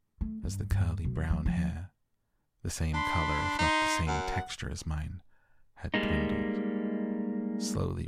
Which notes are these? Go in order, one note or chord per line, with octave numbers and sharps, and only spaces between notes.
A3
G2
G2
B1
F3
F3
D4 B5 C6
D#4 C6
F#2 F#5
G3 G#3 A#3 D#4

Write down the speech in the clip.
as the curly brown hair, the same color if not the same texture as mine, had dwindled, slowly